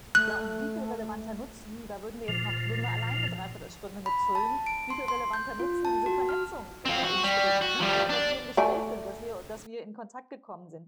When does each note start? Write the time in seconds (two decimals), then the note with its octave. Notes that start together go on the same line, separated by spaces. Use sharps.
0.15 A3 F#6
2.28 A#2 F3
4.06 B5
4.35 A5
4.67 D7
4.90 C6
5.08 C6
5.33 G6
5.60 F4
5.85 A5
6.06 F#4
6.29 F6
6.85 F3 C4
7.03 F#4
7.24 G3
7.62 F#4
7.80 F3 G3
8.09 D4 D5
8.57 A3 D5 G#5